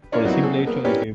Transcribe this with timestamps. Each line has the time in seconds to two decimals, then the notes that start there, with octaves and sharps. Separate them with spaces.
0.12 C#4 D4 E4 F4 A#4 C#5
0.25 F#3 B3 C4 D#4 E4 F#4
0.43 C4 G#4 A4
0.66 A#3 B3
0.85 C#4 D4 E4 G4 A#4 B4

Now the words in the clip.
por el simple hecho de que